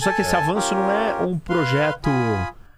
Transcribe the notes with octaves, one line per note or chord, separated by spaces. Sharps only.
A4 G#5 A5
C#4 F4 G4 A#4
B4 F5 C6
F4 G#5 B5 D#6